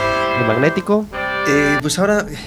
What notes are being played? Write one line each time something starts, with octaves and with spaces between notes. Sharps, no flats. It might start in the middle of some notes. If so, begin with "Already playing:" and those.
Already playing: G3 E4 G4 C5
C3 G3 C4 G4 D5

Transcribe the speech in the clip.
¿De magnético? Eh, pois pues ahora